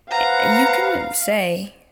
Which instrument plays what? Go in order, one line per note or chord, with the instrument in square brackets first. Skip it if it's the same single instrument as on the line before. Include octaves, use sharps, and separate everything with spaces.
[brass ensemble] B4 C5 F#5 [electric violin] F5 [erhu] A#5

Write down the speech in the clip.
you can say